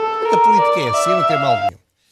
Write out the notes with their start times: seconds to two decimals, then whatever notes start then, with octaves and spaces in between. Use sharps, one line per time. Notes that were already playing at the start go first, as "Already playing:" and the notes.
Already playing: A4
0.25 A#4
0.59 D5
0.93 E5
1.29 F5